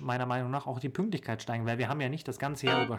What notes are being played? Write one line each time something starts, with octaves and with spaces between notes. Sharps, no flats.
A1 B3 A#4 F5 F#5 D6 G6 C#7